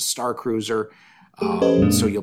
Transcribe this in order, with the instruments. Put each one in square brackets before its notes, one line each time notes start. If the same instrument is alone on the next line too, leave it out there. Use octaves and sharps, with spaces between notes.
[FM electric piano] A3 G4 G#4
C#4 G4 A4 B4 C5 D#5
F#2 A#2 G#3 A#3 D4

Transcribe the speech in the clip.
star cruiser. Um, so you'll